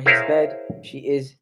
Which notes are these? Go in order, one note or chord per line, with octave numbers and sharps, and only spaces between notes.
E4 G#4 A#4 C5 C#5 F5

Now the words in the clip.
his bed, she is